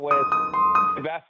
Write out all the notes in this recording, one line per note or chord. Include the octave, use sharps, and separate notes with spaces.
D#6
D#6
C6
D#6